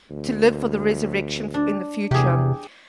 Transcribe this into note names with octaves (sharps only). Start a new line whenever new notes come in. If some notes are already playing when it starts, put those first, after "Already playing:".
D2
D4
E2 C3 G4 G#4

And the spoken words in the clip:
to live for the resurrection in the future.